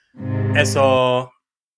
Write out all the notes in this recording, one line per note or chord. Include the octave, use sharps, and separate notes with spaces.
G#2 C3